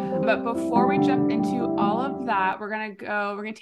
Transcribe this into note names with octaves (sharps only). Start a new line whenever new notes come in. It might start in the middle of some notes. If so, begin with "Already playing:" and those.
Already playing: G3 C4
C4
C4
E4
G3
D3
D3
G3
E4
G3